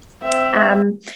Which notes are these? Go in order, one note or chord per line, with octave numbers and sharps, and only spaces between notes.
C4 E5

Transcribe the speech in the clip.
Ähm,